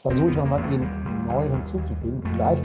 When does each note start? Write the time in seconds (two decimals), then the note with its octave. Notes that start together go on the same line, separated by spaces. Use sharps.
0.09 E2 C4
0.28 B3
0.33 E2
0.45 A#3
0.57 E2
0.64 A3
0.81 D#2 G3
1.05 D#2
1.29 D#2
1.53 D#2
1.77 D#2
2.01 D#2
2.25 F2 A3
2.49 C#3